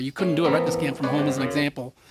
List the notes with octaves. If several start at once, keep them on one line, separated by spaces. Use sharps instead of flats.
A2 C#4
A1 E3 B3 C4 A#4 E5
G#3 B4 C#5 D5
G1 C3
F#2 C#3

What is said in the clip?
You couldn't do a retina scan from home as an example